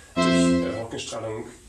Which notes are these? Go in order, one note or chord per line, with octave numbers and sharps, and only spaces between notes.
F2 C5 E5